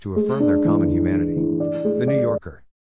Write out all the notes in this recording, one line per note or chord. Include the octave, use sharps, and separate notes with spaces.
G#3
D4
E3
E3
D4
E3
D5
G#3
D5